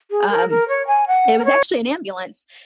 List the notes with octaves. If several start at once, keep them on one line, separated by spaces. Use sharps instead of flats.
G#4
A#4
A#4
C#5
G#5
F#5
A#4
C#5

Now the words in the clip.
um, it was actually an ambulance.